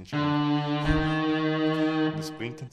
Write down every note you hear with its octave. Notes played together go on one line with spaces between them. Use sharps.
D3
D#3